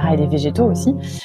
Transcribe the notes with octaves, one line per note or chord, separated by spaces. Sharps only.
F#2 C#3 F3
F#2 C#3 F3